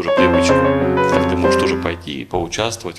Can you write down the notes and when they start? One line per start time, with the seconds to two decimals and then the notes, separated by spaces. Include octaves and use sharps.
0.08 C#5
0.17 F2 C5
0.28 C5
0.34 C#5
0.49 C#3 C5
0.65 C#5
0.81 F#3
0.97 B4
1.12 F2 C#5
1.44 G3 C5